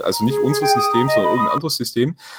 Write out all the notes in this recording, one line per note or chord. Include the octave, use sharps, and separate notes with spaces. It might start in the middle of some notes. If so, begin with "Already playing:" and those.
A#5
G#4
G#4
G5
D#6
A#5
D#5
B5
D#6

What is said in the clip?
also nicht unser System, sondern irgendein anderes System,